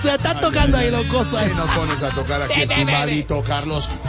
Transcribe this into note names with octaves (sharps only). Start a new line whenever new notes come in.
D3 C#4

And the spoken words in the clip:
Se está tocando ahí los cosas. ¿Qué nos pones a tocar aquí el Carlos?